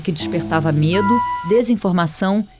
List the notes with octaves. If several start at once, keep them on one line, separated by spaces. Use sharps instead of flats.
G#2 E4
B5 F6